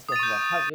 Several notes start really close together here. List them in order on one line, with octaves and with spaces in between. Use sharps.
D#6 A6 D#7 C#6 G6